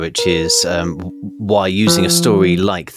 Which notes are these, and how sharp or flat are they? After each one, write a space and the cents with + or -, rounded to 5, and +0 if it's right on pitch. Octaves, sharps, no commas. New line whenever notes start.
A#4 +30
C#4 +45
F3 -35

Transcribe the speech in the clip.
which is um, why using a story like